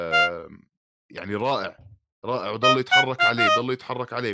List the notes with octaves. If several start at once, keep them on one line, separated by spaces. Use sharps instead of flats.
F5
D#5
F#5
F5
F5
D#5